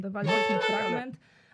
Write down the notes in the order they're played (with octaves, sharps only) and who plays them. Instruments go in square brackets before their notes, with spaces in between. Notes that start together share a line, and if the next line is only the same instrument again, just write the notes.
[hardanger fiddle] A4 C#5
A4